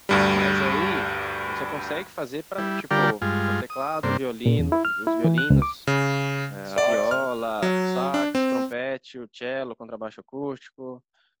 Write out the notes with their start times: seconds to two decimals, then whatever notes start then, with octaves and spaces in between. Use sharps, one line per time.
0.09 D2 G2 G3
2.58 G3 E4
2.91 D3 G3 F4 G4 A#4 D5
3.22 G2 G#3 F4
3.70 D#6
4.03 G2 C3 A#3 D4 C5
4.46 A#2
4.59 E2
4.72 E4
4.85 F6
5.07 E4
5.24 E3
5.38 F#6
5.50 C#2
5.62 D6
5.87 C#3
6.78 D5
7.11 F6
7.62 F#3
8.14 D4
8.35 C4